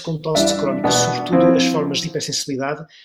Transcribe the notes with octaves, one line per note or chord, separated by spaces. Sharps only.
E3 G3 D4 E5
B2 B3 D4
F3 C4 E4